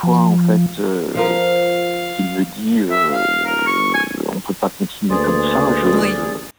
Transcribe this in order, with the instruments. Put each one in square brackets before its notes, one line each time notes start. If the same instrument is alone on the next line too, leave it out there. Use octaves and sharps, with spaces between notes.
[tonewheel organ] F3
[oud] F3 F4 A#4 [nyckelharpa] F5
[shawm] E5
F5
A#4
C#6
G#5
[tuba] D2 [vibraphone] A#3 B4 C6 [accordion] G#4 D5